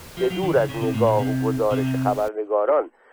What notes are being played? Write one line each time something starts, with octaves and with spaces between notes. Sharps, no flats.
F3
F#3
D#3
C#3
C#3
C3
A2
A#2
C3
C3